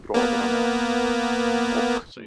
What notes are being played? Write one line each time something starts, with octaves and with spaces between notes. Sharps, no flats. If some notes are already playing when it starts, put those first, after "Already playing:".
A#3 B3